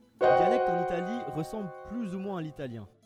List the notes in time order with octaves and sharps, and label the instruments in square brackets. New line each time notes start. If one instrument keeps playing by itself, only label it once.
[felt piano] F#4 C5 D#5 F#5 G5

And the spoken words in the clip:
Les dialectes en Italie ressemblent plus ou moins à l'italien.